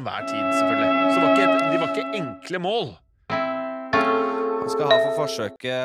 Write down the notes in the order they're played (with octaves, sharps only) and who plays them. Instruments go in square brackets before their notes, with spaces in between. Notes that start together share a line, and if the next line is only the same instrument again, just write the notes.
[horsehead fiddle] C#4 E5
[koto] C4 E4 E5
[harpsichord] A3 [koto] C4 C#4 F4 [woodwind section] G#4 A4 [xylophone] A6
[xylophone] E5